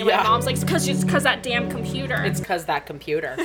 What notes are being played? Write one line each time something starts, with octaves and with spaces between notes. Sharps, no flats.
F#2 D3 F#3 B4
C#5
E2 D3 F#3 C#5
C#5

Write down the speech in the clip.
And Yeah. my mom's like, it's because it's because that damn computer. It's cuz that computer.